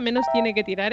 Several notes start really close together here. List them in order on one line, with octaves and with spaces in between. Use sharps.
A#5 G5 E5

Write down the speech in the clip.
menos tiene que tirar